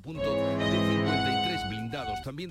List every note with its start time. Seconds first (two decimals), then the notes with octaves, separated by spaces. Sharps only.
0.16 G#2 E3 G#3 C4 C#5
0.61 D#5
1.05 F#5
1.93 D#2 F#5